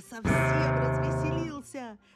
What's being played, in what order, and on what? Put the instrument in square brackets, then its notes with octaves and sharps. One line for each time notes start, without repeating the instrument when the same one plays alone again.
[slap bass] D#2 C3